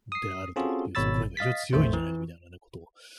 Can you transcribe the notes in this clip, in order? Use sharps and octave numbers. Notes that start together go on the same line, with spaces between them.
D#6 C7
C4 C#4 F4 F#4 G#4 A4
G#1 B2 C#5 B5 E6 A6
D#5 F5 A6 B6
A#1 F2 A3 C5
E3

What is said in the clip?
であるという側面が非常に強いんじゃないかみたいなね、ことを